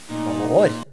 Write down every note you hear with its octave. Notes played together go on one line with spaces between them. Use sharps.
A#2 D#4
A#2